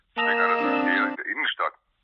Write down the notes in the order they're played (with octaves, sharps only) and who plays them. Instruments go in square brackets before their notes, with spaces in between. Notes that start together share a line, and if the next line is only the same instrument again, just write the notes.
[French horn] A#3 [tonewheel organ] D#5 E6 [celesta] A5 A#6 F7
[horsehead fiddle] C4 D4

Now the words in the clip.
Deswegen hat er sich näher in der Innenstadt